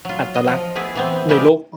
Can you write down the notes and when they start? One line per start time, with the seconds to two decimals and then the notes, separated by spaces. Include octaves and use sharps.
0.05 F#3 F4
0.35 D#5
0.47 F3
0.75 A3 B3 E4 G#4
0.95 E3 B3 C4
1.29 B2 G3 G#3 E4 G4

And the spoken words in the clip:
อัตลักษณ์ในโลก